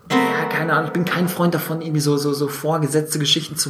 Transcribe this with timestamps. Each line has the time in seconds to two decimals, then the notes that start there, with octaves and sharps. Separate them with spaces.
0.10 F#3 A3 B3 C4 A#4